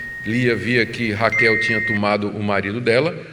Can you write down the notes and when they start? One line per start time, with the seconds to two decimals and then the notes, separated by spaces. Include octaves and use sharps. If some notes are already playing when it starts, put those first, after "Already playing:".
Already playing: A#6
1.32 C7
1.39 A#6
1.69 A#6